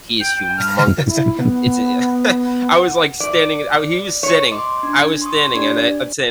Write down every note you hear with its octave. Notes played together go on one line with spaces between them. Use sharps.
G5
F6
E4
B3
F#5
D5
C#5
D#5 C6 D6
D4
C6 C#6 D#6
D4 G4 D5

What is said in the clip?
He is humongous it's I was like standing I, he was sitting I was standing and I, I'd say